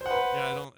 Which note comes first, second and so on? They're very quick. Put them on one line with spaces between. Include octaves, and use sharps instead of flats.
C5 F#5 B4